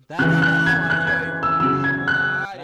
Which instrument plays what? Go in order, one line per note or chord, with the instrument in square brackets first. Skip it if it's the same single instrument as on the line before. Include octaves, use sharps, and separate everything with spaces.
[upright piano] C#3 F#6
E3
F#6
G#6
F#6
G#6
E6
F#3 E6
C#3
G#6
F#6